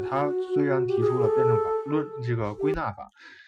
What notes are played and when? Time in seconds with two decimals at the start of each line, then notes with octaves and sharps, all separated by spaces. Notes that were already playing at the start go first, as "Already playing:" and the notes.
Already playing: F#4
0.87 G4
1.00 G#4
1.20 A4
2.58 G4